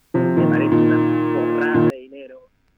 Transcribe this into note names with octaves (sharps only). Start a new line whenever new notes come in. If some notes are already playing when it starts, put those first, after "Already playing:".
C3 F3
A#2 D#3
A#2 D#3
A#2 D#3